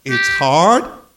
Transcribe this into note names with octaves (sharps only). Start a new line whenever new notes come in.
G4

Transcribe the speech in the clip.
It's hard.